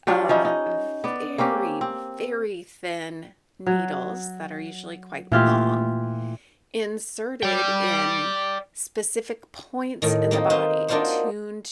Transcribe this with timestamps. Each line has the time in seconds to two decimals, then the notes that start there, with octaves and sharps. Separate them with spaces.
0.07 F#3 D4 F4 G4
0.29 F3 C#4 D#4 E4
0.45 D#4
1.04 B3 D5
1.38 A#3 C4 C#4 G4
1.81 C4
3.66 F#3
5.32 A#2 E3 A3 F4 G4
7.43 D5 G5
10.02 A2 D#3
10.31 A#3 C4 D#4
10.50 D#4 B4 C5 F5
10.88 A#3 D4 D#4 F4 F#4 C5